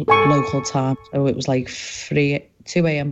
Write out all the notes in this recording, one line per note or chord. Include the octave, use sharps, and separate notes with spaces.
A4 G#5 C#6